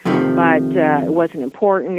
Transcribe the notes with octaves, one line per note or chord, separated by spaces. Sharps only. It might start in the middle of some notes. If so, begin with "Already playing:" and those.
F2 C3 D#3 F3 A3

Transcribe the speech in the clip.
but uh, it wasn't important.